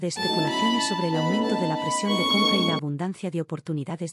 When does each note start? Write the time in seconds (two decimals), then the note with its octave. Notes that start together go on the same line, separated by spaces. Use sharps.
0.17 F#3 A3 A5
0.27 D#4 F#4
0.38 C#4 E4
0.49 B5
0.80 A5
1.13 B3 D#4 B5
1.28 A3 C#4
1.44 B3 D#4 A5
1.76 B5
2.08 B3 D#4 C#6
2.19 A3 C#4
2.29 A3 C#4
2.40 B3 D#4
2.50 G#3 B3
2.61 F#3 A3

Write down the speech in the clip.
de especulaciones sobre el aumento de la presión de compra y la abundancia de oportunidades